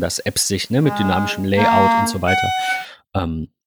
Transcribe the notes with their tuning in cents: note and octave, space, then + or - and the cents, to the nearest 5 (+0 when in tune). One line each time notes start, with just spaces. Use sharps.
G#3 -20
A#3 -20
F#5 +20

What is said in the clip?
dass Apps sich ne, mit dynamischem Layout und so weiter ähm,